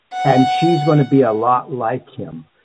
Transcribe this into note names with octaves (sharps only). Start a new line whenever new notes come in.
F#5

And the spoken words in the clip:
and she's going to be a lot like him.